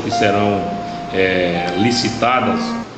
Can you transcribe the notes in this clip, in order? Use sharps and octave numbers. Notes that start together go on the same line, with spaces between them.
F5
G5
A#3 C#5